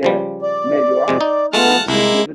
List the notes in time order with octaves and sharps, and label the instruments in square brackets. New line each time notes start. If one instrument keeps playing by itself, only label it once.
[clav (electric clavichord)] C#3 F3 G3
[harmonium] D5
[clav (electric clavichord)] F2 C3 G#3
D#4
[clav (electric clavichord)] G#3 A3 F4 [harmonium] B3 [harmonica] F#5 A5 F6
[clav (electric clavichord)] C2 [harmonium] G#3 [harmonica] A#3 E4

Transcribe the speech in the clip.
é melhor ou no sentido